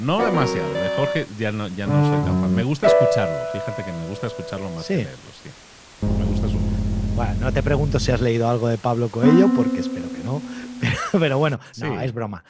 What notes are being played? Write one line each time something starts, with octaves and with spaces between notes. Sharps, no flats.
F3 B3 F#4 D5
F2 F#3 A#4
D5
D3
F#2
B4 D5 E5
F1 G#2
B3 C4 C5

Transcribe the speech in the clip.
No demasiado. De Jorge ya no, ya no soy tan fan. Me gusta escucharlo. Fíjate que me gusta escucharlo más que leerlo, sí. Me gusta su voz. Bueno, no te pregunto si has leído algo de Pablo Coelho, porque espero que no. Pero, bueno, no, es broma.